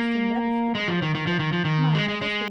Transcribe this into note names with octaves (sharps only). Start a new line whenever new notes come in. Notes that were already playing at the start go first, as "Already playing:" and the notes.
Already playing: A#3
G#3
F3
D#3
D#3
F3
D#3
F3
D#3
G#3
G#3
G#3